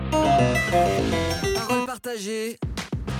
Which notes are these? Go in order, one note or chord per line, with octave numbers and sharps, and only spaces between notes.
D#4
C#3
B2
E5
F3
G2
A1
E3
G5
G4
G5
B3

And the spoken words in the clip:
Parole partagée